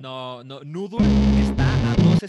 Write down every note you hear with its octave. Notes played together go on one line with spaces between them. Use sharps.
C2 G#3
F#1 C3
A#2
A2 E3 F3 G3